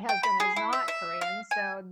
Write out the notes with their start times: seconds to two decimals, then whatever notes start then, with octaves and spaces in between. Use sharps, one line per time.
0.09 G5
0.23 B5
0.40 G#4
0.56 E4
0.73 E5
0.88 E5
1.21 F5
1.51 G#5